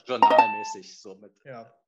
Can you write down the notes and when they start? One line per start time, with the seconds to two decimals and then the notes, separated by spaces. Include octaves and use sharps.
0.22 A#5
0.30 D#5
0.38 A5